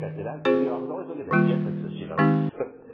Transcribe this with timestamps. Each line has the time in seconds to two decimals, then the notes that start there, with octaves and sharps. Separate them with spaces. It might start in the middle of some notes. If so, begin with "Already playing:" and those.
Already playing: D#3
0.45 C4 F4 G#4 C5
1.31 D#3 G3 A#3 F4
2.18 D#3 G#3 C4 D#4 G4